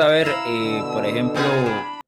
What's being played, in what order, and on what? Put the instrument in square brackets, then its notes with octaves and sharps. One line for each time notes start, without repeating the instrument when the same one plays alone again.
[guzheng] E4 F5 A#5 [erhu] E6
[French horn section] B2 D3
[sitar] A#2 B3 G#4
[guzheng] D4 [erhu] B5